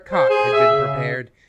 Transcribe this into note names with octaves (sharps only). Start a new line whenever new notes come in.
C5
G#4
E5
C#3